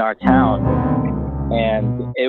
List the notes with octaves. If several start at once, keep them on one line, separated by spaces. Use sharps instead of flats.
C2 A#2 F#3 G3 C4
D#2 B2 D3 D#3 B3 C4
C#2
B2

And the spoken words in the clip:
our town, and it